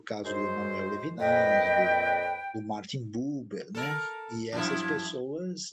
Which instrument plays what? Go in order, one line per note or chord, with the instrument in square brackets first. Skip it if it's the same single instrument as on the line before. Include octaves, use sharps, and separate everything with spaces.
[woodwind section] F#2 G#3 C5
[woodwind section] F2 A#2 B4 [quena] D#5 [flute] G5
[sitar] A4 A#4
F#2 F3 E4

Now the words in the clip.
caso do Emmanuel Levinas, do, do Martin Buber, né? E essas pessoas